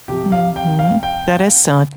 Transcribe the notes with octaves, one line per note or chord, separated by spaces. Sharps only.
C3 F3 G4
F5
G5
F5
G5